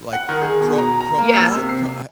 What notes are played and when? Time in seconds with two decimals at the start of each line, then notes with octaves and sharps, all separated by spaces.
0.13 F#5
0.29 D#3
0.42 G#4
0.61 B2
0.78 A#5
1.01 A#5
1.18 A#3
1.37 E6
1.56 C3
1.69 C7